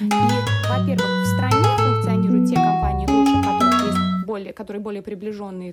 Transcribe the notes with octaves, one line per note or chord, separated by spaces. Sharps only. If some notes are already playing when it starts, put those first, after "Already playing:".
Already playing: G#3
G#4
A2
B4
G#2 C#5
D#5
F#3
F#3 B4
G#2
A2 A4
G#4
A2 A4
F#3
B3
E3 F#4
C#2
C#4 G#4
G#4
F#2
G#4
B3 E5
C#5
D#5
F#3
E5